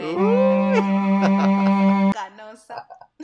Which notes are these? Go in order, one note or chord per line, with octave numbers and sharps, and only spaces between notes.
G3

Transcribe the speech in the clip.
También. Ganosa.